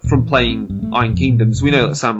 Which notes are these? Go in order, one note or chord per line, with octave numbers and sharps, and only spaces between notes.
D#1
E3
A1
C4
G2
A3
A2
F2
A#2
F1
E3
D3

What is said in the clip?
from playing Iron Kingdoms, we know that Sam